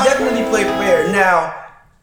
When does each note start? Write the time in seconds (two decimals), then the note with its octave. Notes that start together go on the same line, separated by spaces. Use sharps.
0.19 C4 E4 A4 F5
0.68 G#4